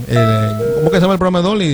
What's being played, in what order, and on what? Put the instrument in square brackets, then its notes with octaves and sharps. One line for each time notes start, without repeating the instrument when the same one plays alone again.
[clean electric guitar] E5
[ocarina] A#4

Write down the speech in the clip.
El, eh, ¿Cómo que se llama el programa de Dolly?